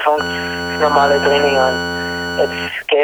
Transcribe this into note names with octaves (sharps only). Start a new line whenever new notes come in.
F2 F#6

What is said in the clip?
fängt normale Training an. Jetzt gehe